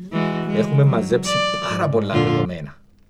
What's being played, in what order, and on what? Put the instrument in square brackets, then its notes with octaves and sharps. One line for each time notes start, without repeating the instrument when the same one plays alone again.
[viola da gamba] E3 G#3 F#4
G#3
F#3
D5
G#2
A#2 D3 F4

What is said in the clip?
Έχουμε μαζέψει πάρα πολλά δεδομένα.